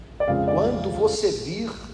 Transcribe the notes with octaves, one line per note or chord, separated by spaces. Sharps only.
D5
F2 C#3 G#3 F5
D5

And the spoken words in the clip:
quando você vir